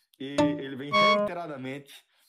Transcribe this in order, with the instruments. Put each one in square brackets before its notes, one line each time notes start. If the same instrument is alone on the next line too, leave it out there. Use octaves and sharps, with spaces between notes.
[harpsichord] D4
[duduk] G#3 [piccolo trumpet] C#6